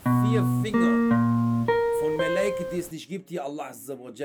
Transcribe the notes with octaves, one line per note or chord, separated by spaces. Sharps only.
B2
A#3
A#2
A#4
C5